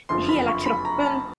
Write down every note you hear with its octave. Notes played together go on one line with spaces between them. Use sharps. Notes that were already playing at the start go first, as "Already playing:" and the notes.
F#1 F2 D3 F3 C6
B5
C#6
B5
A#5
A5